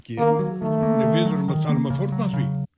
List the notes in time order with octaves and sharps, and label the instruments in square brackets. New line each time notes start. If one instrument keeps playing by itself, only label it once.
[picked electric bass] D#3 [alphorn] A#3
[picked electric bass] F#3
[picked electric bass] D#3 [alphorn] A3
[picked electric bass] A#3
D#3
F#3
D#3
A#3
C#3
F#3
C#3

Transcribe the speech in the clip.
Gerum við það ekki? Nei, við erum að tala um að forna því